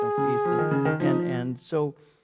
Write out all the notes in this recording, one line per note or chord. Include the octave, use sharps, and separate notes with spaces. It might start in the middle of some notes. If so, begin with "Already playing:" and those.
Already playing: G#4
C#3
F3
D#3
C#3
D#3
F3 D#4